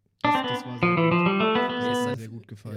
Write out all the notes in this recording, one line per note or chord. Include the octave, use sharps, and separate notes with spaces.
D4
C4
B3
F3
E3
F3
G3
A3
B3
B3